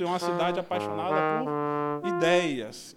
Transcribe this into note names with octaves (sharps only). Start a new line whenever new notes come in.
F3
G#2
D#3
D3
F4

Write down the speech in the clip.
é uma cidade apaixonada por ideias